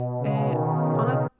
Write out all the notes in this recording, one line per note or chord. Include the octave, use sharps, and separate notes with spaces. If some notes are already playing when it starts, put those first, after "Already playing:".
Already playing: B2
C#3
D#3